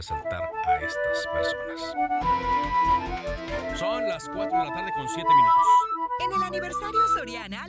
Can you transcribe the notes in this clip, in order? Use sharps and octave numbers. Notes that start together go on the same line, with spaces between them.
A4 A5
E4 E5
E4 E5
A4 A5
A4 F#5
E4 D5
B4
E4
E4
B4
B4
E4
B4 E5
D4 F#5
D4 F#5
B4 B5
B4
D4
A4
E4
E4
A5
A4 F#5
A4 D5
E4 E5
A4 D5
D4 E5
D4
A4
A4
D4
A4 E5
E4 F#5
E4 A5
A4
A4
E4
A4 B5
E4
E6
E4 D6
A4 B5
A4 E6
E4 B5
B4 B5
E4
D6
E4
B4 D5
B4
D6
E4
B4 E6
E4
E4